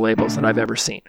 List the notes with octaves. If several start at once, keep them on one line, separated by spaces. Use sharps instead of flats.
A#2 A3 D4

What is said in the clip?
labels that I've ever seen.